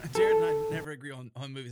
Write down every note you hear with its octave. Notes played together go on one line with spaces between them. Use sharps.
A4